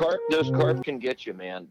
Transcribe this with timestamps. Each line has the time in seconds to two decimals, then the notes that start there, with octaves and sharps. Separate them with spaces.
0.15 A#4
0.41 C3
0.56 F#4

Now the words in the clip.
carp. Those carp can get you, man.